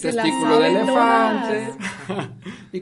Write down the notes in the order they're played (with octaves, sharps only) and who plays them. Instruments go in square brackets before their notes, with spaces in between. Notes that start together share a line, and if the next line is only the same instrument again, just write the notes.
[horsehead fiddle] C4 A#5